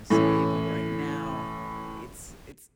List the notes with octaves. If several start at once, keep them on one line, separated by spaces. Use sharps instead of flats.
A2 E3 C#4